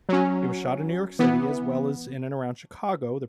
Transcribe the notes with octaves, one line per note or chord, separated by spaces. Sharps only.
F#3 C#4
E3 B3